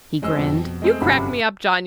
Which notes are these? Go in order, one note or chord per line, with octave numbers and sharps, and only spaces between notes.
F#2 G#3 C5 E6
F2 B2
G#3 A3 C4 G#4
G1 F#2 C3 F#5 B5